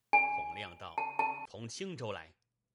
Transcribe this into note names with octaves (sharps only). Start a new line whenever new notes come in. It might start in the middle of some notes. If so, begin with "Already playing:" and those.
G#5
A5
A5